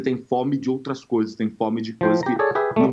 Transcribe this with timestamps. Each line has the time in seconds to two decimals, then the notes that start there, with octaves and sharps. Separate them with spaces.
2.01 F3 C5 G5
2.23 G4 A#5
2.39 G#4 A4 C#5 D5
2.55 G4 G#4 B4 E5
2.76 G3 A3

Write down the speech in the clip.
tem fome de outras coisas, tem fome de coisas que não